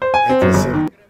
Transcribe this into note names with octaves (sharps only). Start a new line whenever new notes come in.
C5
G#5
C4
F#2
G1
D#3